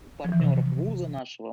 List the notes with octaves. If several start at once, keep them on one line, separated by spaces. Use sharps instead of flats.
F3
E3
C3